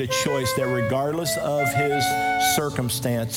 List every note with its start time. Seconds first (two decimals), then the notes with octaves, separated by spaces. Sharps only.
0.09 C5
0.26 B4
0.42 C5
0.59 C#5
1.25 E5
1.58 F5
1.74 F5
1.90 F#5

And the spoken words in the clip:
a choice that regardless of his circumstance,